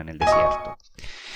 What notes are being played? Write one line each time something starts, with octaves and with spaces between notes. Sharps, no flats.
G#5
D#5
C#6